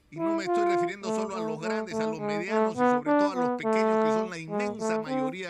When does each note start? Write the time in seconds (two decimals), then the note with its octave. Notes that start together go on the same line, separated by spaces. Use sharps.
0.18 E4
0.46 F4
1.04 A3
1.34 A3
1.62 A3
1.91 A3
2.19 G#3
2.49 A3
2.77 B3
3.06 D4
3.35 B3
3.64 A3
4.50 G#3
4.80 A3
5.08 C4